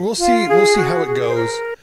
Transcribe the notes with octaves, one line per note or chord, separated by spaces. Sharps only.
F4
G#4
F#4
G#4
C5
A#4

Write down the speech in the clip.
we'll see. We'll see how it goes